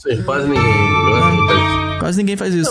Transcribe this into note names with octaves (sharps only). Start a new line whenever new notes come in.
F#3
F#2 D3 A4 D6
D#4